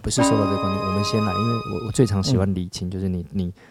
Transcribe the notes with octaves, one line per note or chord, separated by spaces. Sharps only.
C#4 G#4 D5 D#5 G5 B5 C6 D#6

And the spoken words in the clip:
不是受到这个观念，我们先来，因为我我最常喜欢理清，就是你你